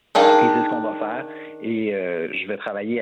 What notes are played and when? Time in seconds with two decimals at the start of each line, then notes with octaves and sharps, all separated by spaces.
0.15 D#3 D4 G#4 F5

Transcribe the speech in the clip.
Et c'est ce qu'on va faire. Et euh, je vais travailler